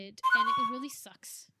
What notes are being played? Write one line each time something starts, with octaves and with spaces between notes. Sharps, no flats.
C6
F#6
C6
C#6